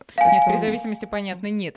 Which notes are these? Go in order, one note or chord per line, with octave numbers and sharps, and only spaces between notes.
F5 G#5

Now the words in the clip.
Нет, это- при зависимости, понятно, нет.